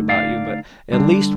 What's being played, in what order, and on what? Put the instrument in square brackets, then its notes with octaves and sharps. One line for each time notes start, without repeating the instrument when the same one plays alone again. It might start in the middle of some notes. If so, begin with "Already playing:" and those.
Already playing: [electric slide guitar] D3 A3 D#4
D5 F5
D3 G3 D4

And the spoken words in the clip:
about you. But at least